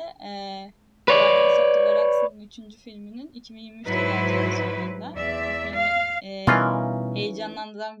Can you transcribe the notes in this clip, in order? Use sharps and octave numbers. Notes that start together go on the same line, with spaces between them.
B4 C#5 D5
G#2 F#3 E4 B4 C5
E2 D5 E5
F5
B2 E3 G3 C#4 D#4 F4 A#4